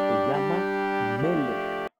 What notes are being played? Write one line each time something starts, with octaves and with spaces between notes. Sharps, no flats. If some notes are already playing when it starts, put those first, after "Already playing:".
Already playing: G3 D4 G4
G3 D4 G4
F3 A3 D4 G4